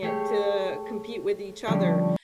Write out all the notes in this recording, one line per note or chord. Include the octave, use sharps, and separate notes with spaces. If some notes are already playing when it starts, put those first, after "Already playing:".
A3 G4 G#4 C#5
D3 F3 G3 A3 C#4 D4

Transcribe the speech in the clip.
it to compete with each other.